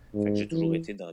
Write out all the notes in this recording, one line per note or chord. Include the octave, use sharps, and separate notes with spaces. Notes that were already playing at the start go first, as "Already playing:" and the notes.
G#2
E3